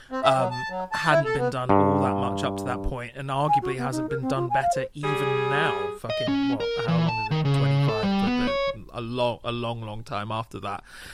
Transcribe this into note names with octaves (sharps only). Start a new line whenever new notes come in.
C4
E5
F#3
A5
F#3
A5
E4
A4
B3
G2
G#5
F#4
B3
D#4
A#4
C4
F4
G#5
F5
C5
G3 G#4
D#5
C#4
A#4
E3
A5
D#3
C#3
A4
G3
B3
C#5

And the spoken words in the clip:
um, hadn't been done all that much up to that point, and arguably hasn't been done better even now. Fucking what? How long is it? Twenty five, a long, a long, long time after that.